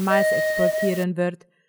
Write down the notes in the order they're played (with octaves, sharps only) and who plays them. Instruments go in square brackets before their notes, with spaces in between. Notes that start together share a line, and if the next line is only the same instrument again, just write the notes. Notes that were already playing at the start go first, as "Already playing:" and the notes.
[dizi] D#5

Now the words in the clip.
Mais exportieren wird,